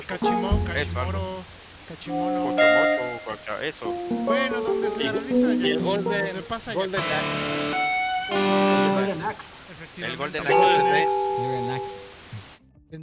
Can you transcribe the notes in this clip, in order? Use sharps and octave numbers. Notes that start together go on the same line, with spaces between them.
A#3 G#4 G#5
F2
D4 C5 F#5
D#5 F5 A#6
F4
A#3
C#5
A4
G4
G#4
C#4
B3
D#4
G4
F3
A#4
D3 E4
F#5
G3 D4 F4
G4 B4 G#5 A5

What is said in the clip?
yo- Kachimo- eso. Bueno, donde se Y- realiza Y el Golden, donde pasa Golden. Axe. Golden, Golden Axe. Efectivamente, El Golden Axe Golden 3D. Axe next. en